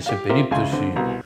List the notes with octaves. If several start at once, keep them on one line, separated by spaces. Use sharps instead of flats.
G4 F5
C4 F4 G4 A#4 E5
C#2 C#3 E4 G#5 C6
D3 C4
C2 B2 A#5